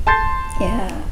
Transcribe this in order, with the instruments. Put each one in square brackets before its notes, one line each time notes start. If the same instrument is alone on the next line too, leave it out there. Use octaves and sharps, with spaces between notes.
[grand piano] A5 C6 G6 A6 C7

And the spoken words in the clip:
ya